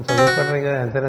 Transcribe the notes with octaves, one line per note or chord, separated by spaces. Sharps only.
C#4
C4
F#4